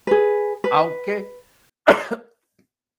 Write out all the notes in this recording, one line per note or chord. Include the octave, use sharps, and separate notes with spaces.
G#4 B4
B4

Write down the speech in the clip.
aunque